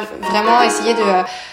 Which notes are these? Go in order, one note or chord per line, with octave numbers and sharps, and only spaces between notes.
F#4 D#5 A#5
E4 F4 B4 E5 B5 C#6
D#4 F4 G#4 F5 D6
B4 D5 A#5
A#4 C#6 D#6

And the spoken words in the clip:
Vraiment essayer de